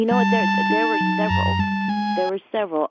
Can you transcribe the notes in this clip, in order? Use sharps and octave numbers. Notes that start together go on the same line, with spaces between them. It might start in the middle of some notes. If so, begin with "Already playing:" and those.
G3 A5
G3
D#4
F#3
F#2 A#5
G3 A5
G#3 G#5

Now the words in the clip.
You know what? There, there were several. There were several.